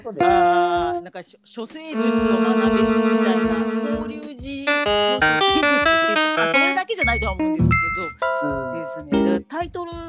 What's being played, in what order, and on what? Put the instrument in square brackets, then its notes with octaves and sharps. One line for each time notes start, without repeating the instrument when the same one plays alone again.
[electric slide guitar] F4
[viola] A3 A#3
[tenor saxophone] D4
G#3
D#3
G4
D4
E4
D#4
E3
C#4
[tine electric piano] C#2 C#7
D#4
D#2 A#2 E3 G3
E6 C7
C5 E5 B5 F6
G#3 C#4 E4 G4 A#4